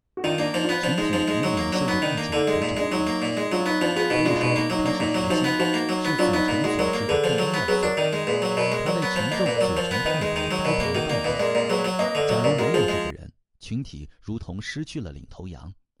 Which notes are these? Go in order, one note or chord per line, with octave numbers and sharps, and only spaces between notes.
F#4
D#3 D4 F4
A#3 D4
F3 D#4
D4 F4
B3
F3 D4
G#3 D#4
F3 D#4
G#3
F#3
A#3
F#3 D4
B3 D#4
D#3 D4
A#3
D3 D#4
G#3
A#2
G#3 D4
F#3 D#4
A#3
A#2
G#3
F#3 D4 F4
B3 D#4
F3 D4 F4
B3 F4 G#4
B2 D#4 F#4
G#3 D4 F4
B2 D#4
D4
A#3 D#4
F#3 D#4
A#3 D4
A#2 D#4
F#3
F3 D#4 F#4
B3
F3 D#4 F#4
A#3
F#3
B3
F#3 D4 F4
B3 D#4
A#2 D#4
G#3 D#4 F#4
F#3 A#4 D5
A#3
D3 G#4 B4
F3
F#3
B3
F#3 G#4 B4
D4 F#4 A#4
D#3 A#4 D5
G#3
A#2 G#4 B4
F#3
B2 A#4 D5
G#3
F#3 A#4 D5
B3
F3
A#3 D#5
D5
A#2 B4
F#3 A#4 D5
F3
B3
D#3 B4 D#5
G#3
D#3
F#3
B2 A#4 D5
A#3
G#4
D#3 F#4 A#4
A#3 A#4 D5
A#2 B4 D#5
G#3 A#4 D5
A#2 A#4 D5
F#3 G#4 B4
F#3
A#3 B4 D#5
D3
F#3 D#5
A#2 A#4 D5
G#3 F#4 A#4
F3 F4 G#4
G#3